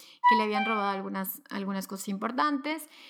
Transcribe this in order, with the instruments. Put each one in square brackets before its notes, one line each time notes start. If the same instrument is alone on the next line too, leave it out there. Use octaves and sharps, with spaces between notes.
[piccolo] B5
G5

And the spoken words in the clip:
que le habían robado algunas, algunas cosas importantes.